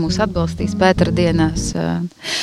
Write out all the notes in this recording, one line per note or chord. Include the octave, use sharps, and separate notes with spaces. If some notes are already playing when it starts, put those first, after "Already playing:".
A#1 F#2 F#3
E2
F#2 G#3
D#2 A2 F3 A3
B1 G#2 F#3
G1 G2 A#2